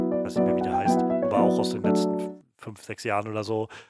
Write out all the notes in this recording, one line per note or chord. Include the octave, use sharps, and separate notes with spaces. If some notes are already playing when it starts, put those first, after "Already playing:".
Already playing: F#3 B3 E4
D5
F#3 B3 E4 D5
D5
F#5
G5
F#3 B3 E4 G5
F#5
E5
C#5
F#3 B3 E4 D5
F#3 A3 D4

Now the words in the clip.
Ich weiß nicht mehr, wie der heißt, aber auch aus den letzten fünf, sechs Jahren oder so,